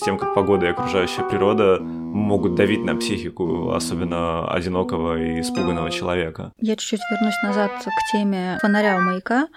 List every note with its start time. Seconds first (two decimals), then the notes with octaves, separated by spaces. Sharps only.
0.01 G#4
0.21 G4
0.53 G5
0.77 B3
1.17 F#4
1.79 E2
2.37 A#2
3.45 E2
4.73 B3
5.55 F3 D#6
7.01 F5
7.47 B3
7.86 A5
8.52 D#5 G6
8.81 G#4 F#5 A#5 B5
8.95 G4 D6 G6